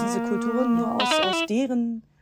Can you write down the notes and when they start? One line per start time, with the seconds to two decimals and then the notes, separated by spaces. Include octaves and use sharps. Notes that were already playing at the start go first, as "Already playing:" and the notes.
Already playing: A#3
1.00 B3
1.11 D#4
1.23 F#4
1.33 E4